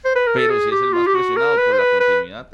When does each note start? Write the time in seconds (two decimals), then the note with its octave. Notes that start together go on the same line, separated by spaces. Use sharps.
0.05 C5
0.15 B4
0.27 A#4
0.39 A4
0.50 G#4
0.72 G4
0.93 F4
1.07 G4
1.14 F#4
1.36 A#4
1.58 B4
1.73 C5
1.79 B4
2.00 B4